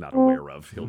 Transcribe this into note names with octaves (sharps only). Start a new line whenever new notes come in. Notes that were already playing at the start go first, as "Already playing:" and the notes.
C4